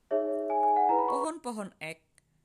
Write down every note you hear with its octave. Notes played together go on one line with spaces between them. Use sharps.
D#4 G#4 C#5 E5
G#5
G#5
F#5
E4 B4 A#5
B5
C#6